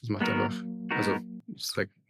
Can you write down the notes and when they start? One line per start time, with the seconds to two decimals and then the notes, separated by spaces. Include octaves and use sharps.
0.21 F#3 G#3 A#3 B3 D#4 F#4 A#4
0.91 G#3 B3 D#4 F#4 A#4